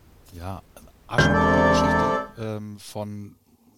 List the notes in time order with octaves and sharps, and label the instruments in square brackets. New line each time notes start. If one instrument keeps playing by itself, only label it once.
[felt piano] E1 G6 [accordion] A#2
[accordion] C3 A4 D5